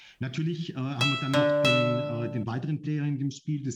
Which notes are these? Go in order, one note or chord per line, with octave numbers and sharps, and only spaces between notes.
E5
D3
E5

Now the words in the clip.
Natürlich äh, haben wir dann noch den, äh, den weiteren Player in dem Spiel, das